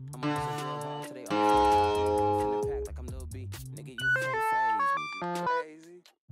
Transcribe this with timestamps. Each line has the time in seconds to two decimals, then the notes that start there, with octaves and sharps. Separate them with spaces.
0.23 D3
1.30 G#2
3.98 F#6
4.16 C5
4.34 A4
4.79 C#5
4.97 D6
5.22 F3
5.46 B4